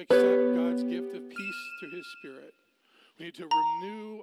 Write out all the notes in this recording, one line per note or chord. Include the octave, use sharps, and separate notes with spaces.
B3 G4 B4 C#5
F6 D#7 E7
A#5